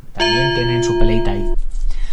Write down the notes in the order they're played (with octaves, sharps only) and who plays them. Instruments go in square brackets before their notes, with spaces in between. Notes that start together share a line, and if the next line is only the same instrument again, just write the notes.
[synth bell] F4 E5 A#5